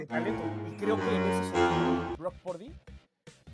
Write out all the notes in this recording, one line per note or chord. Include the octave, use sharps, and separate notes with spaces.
A#2
A2
G#2
G2
F#2
F2
E2
F2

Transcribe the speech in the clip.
De talento. Y creo que en ese sentido, Brock Purdy,